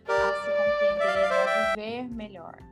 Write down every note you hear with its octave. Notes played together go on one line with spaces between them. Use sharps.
G4 A#4 D5
D5
D5 E5
F5
E5
F5
C5 E5
E5 G5